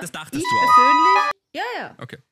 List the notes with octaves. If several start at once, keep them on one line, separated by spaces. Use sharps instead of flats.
B5
D#6
D5 G#5